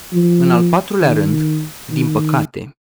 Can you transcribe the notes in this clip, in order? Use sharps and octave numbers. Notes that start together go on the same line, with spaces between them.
F3
D#3
D#3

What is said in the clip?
În al patrulea rând, din păcate,